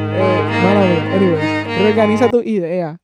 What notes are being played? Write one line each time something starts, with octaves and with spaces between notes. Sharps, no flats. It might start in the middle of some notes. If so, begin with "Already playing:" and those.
Already playing: G#2 D#3
G#3
A#3
A#3
C4
D#4
G#2 D#3 A#3
G#3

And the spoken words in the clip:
Eh, mala mía. Anyways. Reorganiza tu idea.